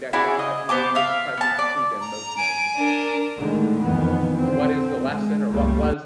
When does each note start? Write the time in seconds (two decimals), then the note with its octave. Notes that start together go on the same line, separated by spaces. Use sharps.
0.13 E4 F#4 G#4 D5
0.39 D#5
0.69 B3 C5 A5 D6
0.95 E5 F5
1.37 B3 A5
1.59 D5
2.01 A#5
2.37 G#5 D7
2.77 D4 A#4
3.37 A2 D3 D#3 G#3
3.80 F2 A#2 D#3 E3 B3
4.37 D3 C4
5.05 G#3
5.51 C#2 G2 G3 A3 A#3